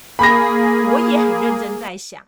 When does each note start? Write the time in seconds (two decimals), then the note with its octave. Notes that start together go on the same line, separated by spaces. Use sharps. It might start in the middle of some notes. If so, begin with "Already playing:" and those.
0.19 A#3 G#4 B5 A#6